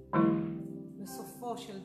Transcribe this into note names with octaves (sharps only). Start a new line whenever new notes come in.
D#3 F3 G3 A3 E4